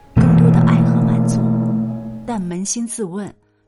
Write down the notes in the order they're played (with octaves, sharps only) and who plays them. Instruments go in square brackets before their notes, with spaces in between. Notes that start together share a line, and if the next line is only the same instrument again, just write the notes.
[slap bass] B2 E3 A3 A#3